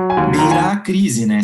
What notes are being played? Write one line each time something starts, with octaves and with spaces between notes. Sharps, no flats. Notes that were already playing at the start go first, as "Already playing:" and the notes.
Already playing: F#3
G#5
D#2
D#3 A#5
G#5